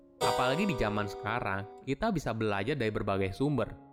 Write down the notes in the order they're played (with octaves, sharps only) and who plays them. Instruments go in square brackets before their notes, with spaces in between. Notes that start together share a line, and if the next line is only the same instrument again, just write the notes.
[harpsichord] B3 D#4 G4